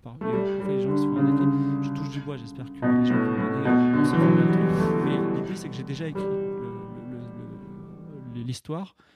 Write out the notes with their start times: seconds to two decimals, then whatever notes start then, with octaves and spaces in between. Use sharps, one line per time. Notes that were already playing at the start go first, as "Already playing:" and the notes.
0.21 A3
0.33 G3
0.60 G3
0.88 D3
1.16 C#3
1.28 D3
1.39 C#3
2.82 B2
3.10 A2
3.38 A2
3.65 B2
3.93 D3
4.05 D3
4.13 E3
4.21 F#3
4.49 G3
4.76 A3
5.00 A3
5.04 G3
6.15 G3